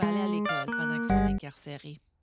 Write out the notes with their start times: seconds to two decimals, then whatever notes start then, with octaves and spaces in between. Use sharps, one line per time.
0.03 G#3
0.45 D5 F5
0.68 A#3 F#6
1.10 G1 G3 G#3 F#5